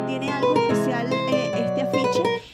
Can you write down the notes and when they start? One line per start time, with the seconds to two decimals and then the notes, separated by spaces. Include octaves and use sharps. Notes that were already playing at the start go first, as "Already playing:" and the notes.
Already playing: C3 F3 G#3
0.28 C5
0.43 B4
0.56 A#4
0.69 C3 E3 G#3
1.11 C5
1.32 D5
1.53 B2 F#3
1.93 C5
2.04 B4
2.15 B4
2.25 A#4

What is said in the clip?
Tiene algo especial eh, este afiche